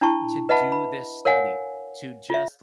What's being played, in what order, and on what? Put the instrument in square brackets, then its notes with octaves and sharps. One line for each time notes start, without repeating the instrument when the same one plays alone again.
[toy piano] D4 E4 A5 C#6
B4 D#5 E5 F#5 A5 B5
B5
A#4 C#5 F5 F#5 G#5
F4 E5